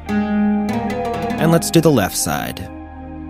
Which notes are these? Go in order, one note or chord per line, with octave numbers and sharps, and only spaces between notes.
G#3
B3
A#3
B3
A#3
E3
A#3
B3
G#3